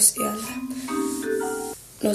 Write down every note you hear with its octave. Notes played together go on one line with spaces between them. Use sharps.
D#6
B3 C4
A#3 C#4 D#4 G4
G4 A4 F#6
F#5 G5 A#5 F6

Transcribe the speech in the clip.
siellä. No